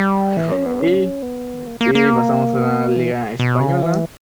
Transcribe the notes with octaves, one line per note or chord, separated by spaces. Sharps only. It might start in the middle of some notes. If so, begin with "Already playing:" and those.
Already playing: G3
E3
C#4
B3
C#4
B3
A#3
A#3
A#3
E3
B2
C#3
E3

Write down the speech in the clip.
Mejor narrador. Y, y pasamos a la liga española,